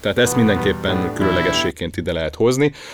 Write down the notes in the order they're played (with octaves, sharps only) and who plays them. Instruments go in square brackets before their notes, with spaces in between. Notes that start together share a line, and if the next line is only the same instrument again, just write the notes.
[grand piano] E1 E2 B2 [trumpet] B3
[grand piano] E2 B2 G3
[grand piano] A2 A3 D4 G4 [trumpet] B3
[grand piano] E1 E2 E3 B3 D4 [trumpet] E4
[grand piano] D3 B3 G4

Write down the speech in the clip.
Tehát ezt mindenképpen különlegességként ide lehet hozni.